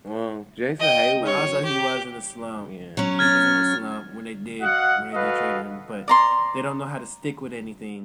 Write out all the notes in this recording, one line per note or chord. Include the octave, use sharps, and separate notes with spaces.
D#5 G5
C#5
G4
F#3 C#4
F6 G#6 A6
F#4 D#5 F5 F#5
F#4 A4 B4 D#5 F5
D5 A#5 C6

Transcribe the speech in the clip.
Well, Jason Heyward. but also he was in a slump. Yeah. He was in a slump when they did when they did trade him, but they don't know how to stick with anything.